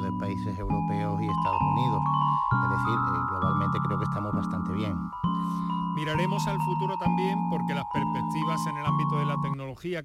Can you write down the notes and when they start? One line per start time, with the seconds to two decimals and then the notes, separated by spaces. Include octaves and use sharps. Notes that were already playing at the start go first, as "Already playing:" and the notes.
Already playing: A2 F#3 B3 D4 B5
0.70 E3 G#3 C#4 G#5
1.29 C6
1.38 B5
1.45 A#5
1.53 A5
1.61 D3 F#3 A3 C4 G#5
2.06 C#6
2.14 C6
2.21 B5
2.28 C6
2.51 B2 G3 A#3 C#4 F6
2.85 D#6
2.97 E6
3.42 C#3 F3 G#3 D6
4.33 F3 G#3 B3 D4
5.13 B5
5.24 F3 G#3 C#4 C6
5.70 B5
6.14 D#3 G3 A#3 A#5
6.37 A5
6.60 A#5
6.72 A#5
6.82 A5
7.05 F3 A#3 C#4 G#5
7.91 B5
7.95 E3 A3 D4 A#5
8.42 C6
8.86 D3 F3 A#3 C#6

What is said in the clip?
de países europeos y Estados Unidos. Es decir, eh, globalmente creo que estamos bastante bien. Miraremos al futuro también porque las perspectivas en el ámbito de la tecnología